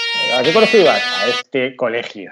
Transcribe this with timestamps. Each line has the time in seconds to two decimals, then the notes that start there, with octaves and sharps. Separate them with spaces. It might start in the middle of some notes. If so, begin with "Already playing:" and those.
Already playing: A#4
0.45 A#3
0.54 B3
0.86 B3